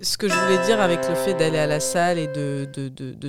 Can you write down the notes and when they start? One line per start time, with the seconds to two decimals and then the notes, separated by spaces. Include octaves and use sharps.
0.30 C3 E4 C5 A5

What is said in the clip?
ce que je voulais dire avec le fait d'aller à la salle et de, de,